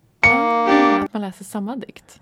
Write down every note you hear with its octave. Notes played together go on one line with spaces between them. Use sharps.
A#3 C#7
D4 G4